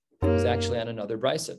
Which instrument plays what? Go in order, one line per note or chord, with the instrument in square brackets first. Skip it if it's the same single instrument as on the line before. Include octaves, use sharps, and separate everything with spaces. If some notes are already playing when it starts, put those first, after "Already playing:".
[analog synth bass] F#2 [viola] A#3 [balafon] D#4 G4 C#5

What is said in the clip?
was actually on another brisa.